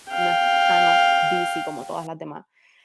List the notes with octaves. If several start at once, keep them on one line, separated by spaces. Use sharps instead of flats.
F5 G5